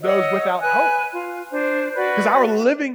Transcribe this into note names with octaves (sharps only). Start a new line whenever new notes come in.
C#5 D#5 F#5 E6
B4 G#5 F#6
F4
D4 C5
F#4 B4 D5